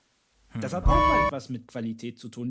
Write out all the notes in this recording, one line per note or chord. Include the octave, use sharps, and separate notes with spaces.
D#3 D5 B5 C#6